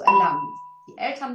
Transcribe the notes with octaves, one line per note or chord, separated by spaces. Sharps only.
B5